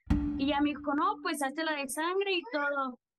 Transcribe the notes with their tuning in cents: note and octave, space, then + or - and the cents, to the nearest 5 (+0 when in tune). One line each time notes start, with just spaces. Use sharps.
D4 -10